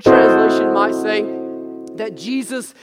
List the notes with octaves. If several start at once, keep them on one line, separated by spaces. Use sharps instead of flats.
C4 E4 F#4 A4 C5 D#5